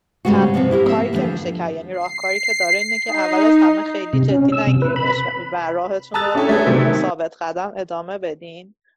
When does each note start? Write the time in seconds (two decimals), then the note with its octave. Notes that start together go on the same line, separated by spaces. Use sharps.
0.25 G#2 C#3 G3 G#3 B3 F#4
0.54 C3 F3 B3 C4
0.71 E4 G4 G#4 A#4
0.86 A#3 E5
1.13 E2 D3 D#3 F3
1.93 C7
3.05 D#4
4.13 C3
4.29 C#4
4.52 E6
4.67 C3
4.82 B4
4.96 B5
6.14 A5 A#5 D#6 E6 F#6 A6
6.34 C#4 D4 E4 G4 A4 C#5
6.49 A3 G#4 B4
6.66 C3 D#3 F#3 A3 B3 C4
6.85 D#3